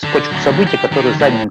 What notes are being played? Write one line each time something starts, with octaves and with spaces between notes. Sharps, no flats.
D3
D2 F#3
G4
D#3
A2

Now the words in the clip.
цепочку событий, которую задним